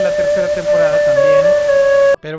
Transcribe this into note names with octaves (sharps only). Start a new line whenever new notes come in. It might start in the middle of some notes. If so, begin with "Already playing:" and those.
Already playing: D5
D5
D5
C#5
D5
C#5